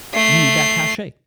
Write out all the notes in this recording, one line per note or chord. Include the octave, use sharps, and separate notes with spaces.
A3 C7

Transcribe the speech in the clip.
you need that cachet.